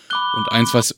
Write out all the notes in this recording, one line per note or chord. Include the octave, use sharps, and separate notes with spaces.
B5 D6 F#6 G7